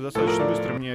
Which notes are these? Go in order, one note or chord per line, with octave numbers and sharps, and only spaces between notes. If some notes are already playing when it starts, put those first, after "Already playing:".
A2 F3 A4
A#4
D5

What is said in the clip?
достаточно быстро мне